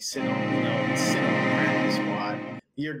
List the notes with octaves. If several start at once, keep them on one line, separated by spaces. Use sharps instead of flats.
A#2 C#3 F3 G#3 C4 D#4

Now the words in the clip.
sit on, you know, sit on the practice squad. You're